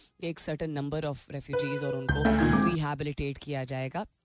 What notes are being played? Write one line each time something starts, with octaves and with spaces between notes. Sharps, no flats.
B4
C#2 G6
D2 C#3 A3
A#2 D#3 G#6
G#3 C4 D6